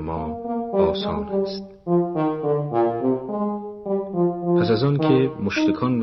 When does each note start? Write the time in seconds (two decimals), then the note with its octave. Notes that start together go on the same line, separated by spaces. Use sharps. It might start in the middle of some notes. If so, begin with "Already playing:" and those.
0.16 A#3
0.44 A#3
0.73 G3
1.01 G#3
1.30 G3
1.86 F3
2.15 D#3
2.43 D3
2.72 A#2
3.00 C3
3.28 G#3
3.86 G3
4.14 F3
4.42 F3
4.99 D#3
5.56 D#4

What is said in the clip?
ما آسان است. پس از آن که مشتکان